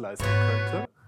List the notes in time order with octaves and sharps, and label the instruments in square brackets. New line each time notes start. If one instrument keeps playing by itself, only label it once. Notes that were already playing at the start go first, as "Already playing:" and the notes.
[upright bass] G#2 A#3 [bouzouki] B2 B3 [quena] B4 [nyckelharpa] C#5